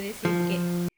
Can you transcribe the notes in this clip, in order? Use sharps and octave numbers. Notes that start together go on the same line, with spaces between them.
F3